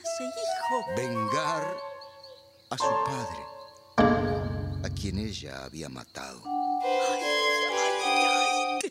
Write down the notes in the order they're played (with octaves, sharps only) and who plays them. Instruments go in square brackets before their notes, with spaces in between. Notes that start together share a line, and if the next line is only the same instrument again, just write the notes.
[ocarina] E5
E5
F#5
A#5
C5
C#6
C6
A5
C#5
[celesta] A4 D5 A#5 [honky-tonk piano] C#5 A5 C6
[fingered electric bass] F#1 C#2 B2 [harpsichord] G#3 A#3 [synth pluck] D4 A4
[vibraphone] D4 F#5 G5
[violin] B4 C5
[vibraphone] A4 D5 [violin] C6 G#6
[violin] G4 B4 [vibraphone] G#5
[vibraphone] D4 C5 F#5 [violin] G5 D#6